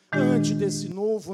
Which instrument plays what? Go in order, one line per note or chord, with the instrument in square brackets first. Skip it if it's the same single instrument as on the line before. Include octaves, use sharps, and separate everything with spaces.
[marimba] A#2 D#3 G#3 D4 F4 G4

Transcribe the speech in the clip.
antes desse novo